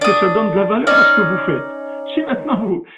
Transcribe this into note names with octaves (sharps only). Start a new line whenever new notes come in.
D4 D#6
C#4 D#4 D5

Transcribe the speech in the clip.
que ça donne de la valeur à ce que vous faites. Si maintenant vous,